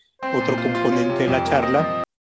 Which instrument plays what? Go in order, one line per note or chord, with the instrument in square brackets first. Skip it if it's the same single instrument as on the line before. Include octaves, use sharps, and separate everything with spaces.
[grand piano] C4 [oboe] C5
[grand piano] A#2
F4
F4
C#4
C3
F2
A#3
[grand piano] C4 [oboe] D#5
[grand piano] F3